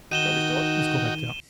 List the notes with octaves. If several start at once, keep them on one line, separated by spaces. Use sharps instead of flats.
D#3 D#4 F#4 G5 D#7 E7 G7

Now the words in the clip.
glaube ich, dort. Ist korrekt, ja.